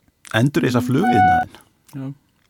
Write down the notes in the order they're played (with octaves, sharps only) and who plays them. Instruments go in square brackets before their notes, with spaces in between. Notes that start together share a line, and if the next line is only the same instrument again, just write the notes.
[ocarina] B3
[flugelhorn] F#5